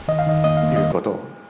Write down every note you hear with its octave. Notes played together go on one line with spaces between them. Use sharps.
D#3 D#5
F5
D#3 D#5
A#3 D#5
F5
A#3
D#5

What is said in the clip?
いうこと